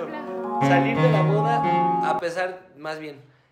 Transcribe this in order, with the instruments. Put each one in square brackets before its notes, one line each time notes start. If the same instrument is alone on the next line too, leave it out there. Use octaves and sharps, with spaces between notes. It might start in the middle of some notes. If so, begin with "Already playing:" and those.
Already playing: [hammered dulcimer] A#3
F#3
F#3
A#3
G#3
A#3
[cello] C#3 [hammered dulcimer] C4
[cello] D#3
[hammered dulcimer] C#4
G#4
[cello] F3 [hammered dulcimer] F#4
[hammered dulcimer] D#4